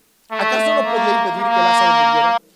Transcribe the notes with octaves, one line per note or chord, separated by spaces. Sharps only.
A3
A#3
A#3